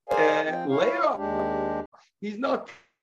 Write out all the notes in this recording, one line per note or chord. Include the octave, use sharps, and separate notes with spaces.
G#4 A#4 C5 D5 F5 G#5
F3 C4 G5
E4 C#5 F5
D#2 G#3 D4 G4